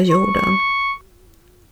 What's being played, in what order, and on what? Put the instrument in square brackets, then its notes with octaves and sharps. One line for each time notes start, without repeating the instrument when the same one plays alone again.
[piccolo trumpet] C#6